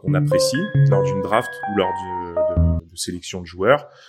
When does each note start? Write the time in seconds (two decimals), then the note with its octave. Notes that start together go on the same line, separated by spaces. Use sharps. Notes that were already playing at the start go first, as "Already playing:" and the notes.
0.08 D3
0.31 C5
0.55 G#6
0.75 C#3
0.92 B4
1.33 G#6
1.63 G5
1.84 A#5
2.37 D#5
2.57 E2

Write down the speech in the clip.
qu'on apprécie lors d'une draft ou lors de, de, de, sélection de joueurs.